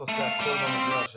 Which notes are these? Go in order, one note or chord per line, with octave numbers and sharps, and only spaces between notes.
A3
F5
G3
C4
G4